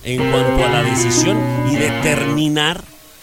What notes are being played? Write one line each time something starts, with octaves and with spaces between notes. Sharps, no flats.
C3 A#4
B4
C5
C#3 F#4
D3
F#4
C3
B2 F4
D#4
C#4
D4
A#2 C#4
A#2
B2
A#2